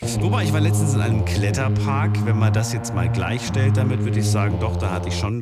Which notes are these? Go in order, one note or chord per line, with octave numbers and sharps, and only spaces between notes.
A#2
G#2
F2
G#2
F2
G#2
A#2
F2
G#2
F2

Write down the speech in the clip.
Wobei, ich war letztens in einem Kletterpark. Wenn man das jetzt mal gleichstellt damit, würde ich sagen, doch, da hatte ich schon